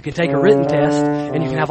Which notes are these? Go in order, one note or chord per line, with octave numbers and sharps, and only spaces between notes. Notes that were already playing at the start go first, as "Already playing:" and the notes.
C#3
D3
C3